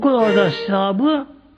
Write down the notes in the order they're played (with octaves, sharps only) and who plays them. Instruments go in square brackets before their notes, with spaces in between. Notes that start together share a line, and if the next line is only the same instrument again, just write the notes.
[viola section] D#3 G3 D4 A#4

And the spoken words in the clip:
kadar da sahabı